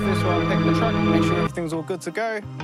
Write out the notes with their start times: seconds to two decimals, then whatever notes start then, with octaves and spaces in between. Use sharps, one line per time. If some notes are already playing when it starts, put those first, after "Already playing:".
Already playing: G#2 E3 G#3 D6
0.29 D6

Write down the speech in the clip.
First, we'll unpack the truck, make sure everything's all good to go.